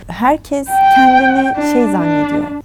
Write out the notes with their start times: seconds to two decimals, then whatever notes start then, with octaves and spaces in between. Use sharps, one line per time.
0.70 G5
1.56 D4
1.98 D4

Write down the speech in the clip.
herkes kendini şey zannediyor.